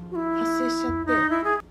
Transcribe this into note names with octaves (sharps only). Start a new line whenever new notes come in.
F#4
E4
D#4
E4
G#4